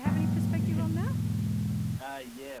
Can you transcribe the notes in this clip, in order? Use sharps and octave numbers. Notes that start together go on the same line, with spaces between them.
E1 G#2 F#3 A#3